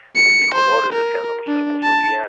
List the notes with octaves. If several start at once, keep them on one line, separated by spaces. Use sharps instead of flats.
C#7
C5
A#4
D4
A5